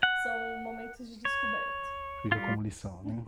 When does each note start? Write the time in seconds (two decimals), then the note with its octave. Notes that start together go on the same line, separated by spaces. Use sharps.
0.03 F#5
1.25 C#5
2.32 G3 F4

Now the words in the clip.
são momentos de descoberta. Fica como lição, né?